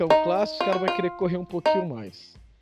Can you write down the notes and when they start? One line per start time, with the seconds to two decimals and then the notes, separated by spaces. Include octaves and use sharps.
0.10 D#4
0.60 F4
0.72 F#4
0.88 F4
1.66 D#4